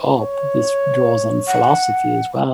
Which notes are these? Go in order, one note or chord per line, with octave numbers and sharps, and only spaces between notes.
C#5
F#5